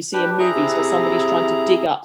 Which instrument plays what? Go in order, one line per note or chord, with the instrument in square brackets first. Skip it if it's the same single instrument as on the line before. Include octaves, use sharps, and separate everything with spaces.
[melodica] D4 G4 B4
E4 G#4 A#5
[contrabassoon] C3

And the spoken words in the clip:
see in movies where somebody's trying to dig up